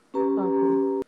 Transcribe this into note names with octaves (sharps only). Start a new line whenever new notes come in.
C#4 G4 B4 A#5